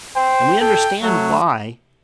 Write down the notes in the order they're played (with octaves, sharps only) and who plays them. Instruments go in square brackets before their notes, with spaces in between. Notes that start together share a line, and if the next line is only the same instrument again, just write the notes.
[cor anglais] C5 [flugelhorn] G5
[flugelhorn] A4 [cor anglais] G5
[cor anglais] F#3 [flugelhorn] A3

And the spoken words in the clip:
And we understand why,